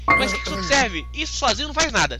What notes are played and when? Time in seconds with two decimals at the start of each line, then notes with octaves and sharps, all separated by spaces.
0.08 C#6 C7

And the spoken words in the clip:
Mas o que, que isso serve? Isso sozinho não faz nada.